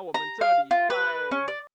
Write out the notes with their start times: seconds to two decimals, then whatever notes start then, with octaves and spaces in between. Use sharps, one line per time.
0.14 A#5
0.41 F5
0.71 F4
0.90 B4
1.31 C#4
1.48 D5